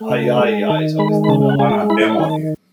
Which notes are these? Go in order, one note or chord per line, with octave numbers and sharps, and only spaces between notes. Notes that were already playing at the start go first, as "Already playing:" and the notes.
Already playing: A3
C#3
G#3
D#3 A5
G#3 B5
B5
C#3 A5
F#5
G#3 G#5
A5
E4 B5
A5
D#3 G#5
A5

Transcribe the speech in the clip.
Ai ai ai, se olisi todella Vanha demoni.